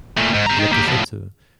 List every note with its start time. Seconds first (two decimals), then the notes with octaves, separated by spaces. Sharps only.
0.17 A#2 A3
0.34 G#2
0.46 G4 A#5
0.59 D#3
0.72 A#3 G4
0.87 A2 F3